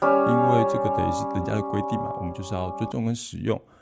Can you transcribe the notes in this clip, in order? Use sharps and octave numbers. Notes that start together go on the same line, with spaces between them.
G3 C#4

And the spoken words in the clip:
因为这个等于是人家的规定嘛，我们就是要尊重跟使用。